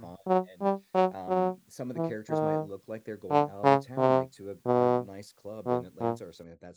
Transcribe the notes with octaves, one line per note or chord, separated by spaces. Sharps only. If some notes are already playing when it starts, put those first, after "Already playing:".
F#3
G3
F#3
F#3
E3
D#3
D3
C#3
C3
B2
B2
A#2